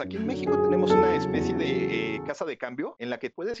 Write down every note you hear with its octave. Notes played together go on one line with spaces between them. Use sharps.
F#2
D3 F#3
F#2 G#4
D3 F#3
E2 A4
C#3 F#3
E2
C#3 F#3